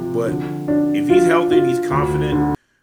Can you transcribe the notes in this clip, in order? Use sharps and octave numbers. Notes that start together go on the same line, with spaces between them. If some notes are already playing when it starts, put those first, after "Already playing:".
Already playing: C3 F3
D3
D4
F4
F4
D2
D3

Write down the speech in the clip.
But if he's healthy and he's confident,